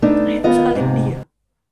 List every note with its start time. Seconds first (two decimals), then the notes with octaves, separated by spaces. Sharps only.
0.02 A3 B3 D4 D#4
0.44 D#3 B3 F4 D#5
0.75 G#2 C3